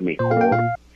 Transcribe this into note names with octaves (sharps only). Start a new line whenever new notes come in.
A#2 C5
F5
A#3 G5
A#2 F5